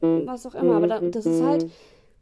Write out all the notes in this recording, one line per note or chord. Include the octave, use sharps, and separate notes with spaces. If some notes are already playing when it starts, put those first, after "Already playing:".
E3
F3
E3
F3
F3
E3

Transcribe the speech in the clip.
was auch immer. Aber da, das ist halt,